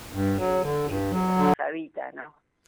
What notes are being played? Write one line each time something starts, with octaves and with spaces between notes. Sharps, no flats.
G2
F#3
D3
G2
F#3
D3